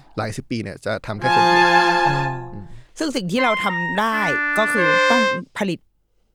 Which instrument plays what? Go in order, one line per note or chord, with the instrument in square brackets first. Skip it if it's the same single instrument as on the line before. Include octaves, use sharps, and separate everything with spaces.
[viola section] F3 G#5 A5
[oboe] C6
A#5
D4
[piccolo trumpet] C5